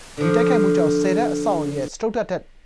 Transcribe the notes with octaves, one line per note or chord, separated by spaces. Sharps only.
D3 F3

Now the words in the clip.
ဒီတိုက်ခိုက်မှုကြောင့်ဆယ်ထပ် အဆောက်အအုံရဲ့ စတုတ္ထထပ်